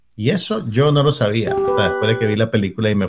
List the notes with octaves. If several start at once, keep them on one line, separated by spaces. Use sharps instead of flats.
G4
G4
B4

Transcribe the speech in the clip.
Y eso yo no lo sabía hasta después de que vi la película y me